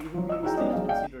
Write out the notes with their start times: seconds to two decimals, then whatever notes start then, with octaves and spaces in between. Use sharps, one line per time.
0.14 F3 F#3
0.29 D#5 E6
0.43 D#4 E4 F#4 G#4 G5 A#5
0.57 G#3 B3 C#4 D#4 D5 D#5
0.73 F#3 G#4 D#5 F5
0.89 D5 F5 G5